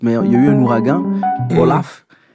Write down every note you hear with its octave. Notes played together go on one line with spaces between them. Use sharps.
G3
G5
G#3
B5
C#4
G3
F#5
B2
G#4